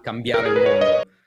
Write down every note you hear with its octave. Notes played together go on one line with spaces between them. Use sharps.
A#4
G#4
B4
C#5
D#5